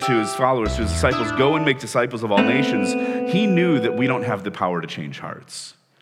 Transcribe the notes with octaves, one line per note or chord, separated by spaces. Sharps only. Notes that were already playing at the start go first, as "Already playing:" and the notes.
G4 E5
C2 E5
E2
D4 E4 E5 D#6
A3 B3 C4